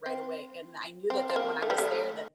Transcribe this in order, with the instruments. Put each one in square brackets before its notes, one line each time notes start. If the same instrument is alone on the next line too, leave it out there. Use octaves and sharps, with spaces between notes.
[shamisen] C4
C4
C4
A#3
A3
G3
A3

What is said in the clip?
right away and i knew that that when i was there that